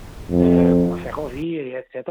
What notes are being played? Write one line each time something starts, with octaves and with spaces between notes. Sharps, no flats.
F2